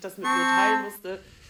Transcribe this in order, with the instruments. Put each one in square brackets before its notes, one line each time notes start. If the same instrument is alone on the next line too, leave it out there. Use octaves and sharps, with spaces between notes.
[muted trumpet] C4 [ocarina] A5 [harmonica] C#6